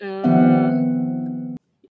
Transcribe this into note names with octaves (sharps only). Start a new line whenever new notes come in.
D#3 F3 B3 C4 E5 F#5